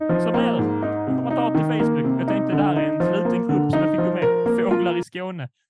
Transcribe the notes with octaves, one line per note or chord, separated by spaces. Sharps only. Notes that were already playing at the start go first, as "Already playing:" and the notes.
Already playing: D#4
F3
A#3
G#2
D#4
C3
D#4
D#3
A#3
C3
D#4
D3
D#4
F3
A#3
D3
D#4
F3
A#4
A#3
F4